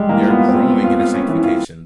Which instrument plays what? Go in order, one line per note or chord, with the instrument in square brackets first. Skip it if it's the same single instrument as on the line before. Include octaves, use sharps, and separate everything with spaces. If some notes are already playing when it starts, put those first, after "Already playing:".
Already playing: [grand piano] G3 G#3
[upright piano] E3 [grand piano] A#3
[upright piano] F4
[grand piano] B3
[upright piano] F4
[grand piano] C4
[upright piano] F4
F4
F4
F4
C#4
E3
F4